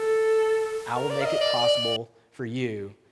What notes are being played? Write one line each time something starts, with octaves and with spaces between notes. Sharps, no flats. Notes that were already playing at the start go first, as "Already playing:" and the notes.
Already playing: A4
A#4
D5
F5
D#5
D5
D5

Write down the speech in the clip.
I will make it possible for you